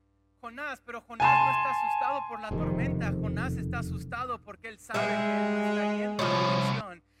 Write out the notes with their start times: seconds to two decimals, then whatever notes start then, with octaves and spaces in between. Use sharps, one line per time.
1.20 G#5 A5 C6
2.51 E1 F2 C3 D#3
4.94 G3 G#3 G#4 E5
6.19 C2 F3 C#4